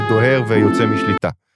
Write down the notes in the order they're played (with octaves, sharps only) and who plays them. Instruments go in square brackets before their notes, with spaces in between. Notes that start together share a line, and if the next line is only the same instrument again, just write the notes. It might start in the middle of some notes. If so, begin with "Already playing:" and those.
Already playing: [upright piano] G2 D3 F3 [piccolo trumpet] G#4
[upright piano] C3 F3 A3 C#4 E4 [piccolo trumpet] A4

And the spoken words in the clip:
דוהר ויוצא משליטה,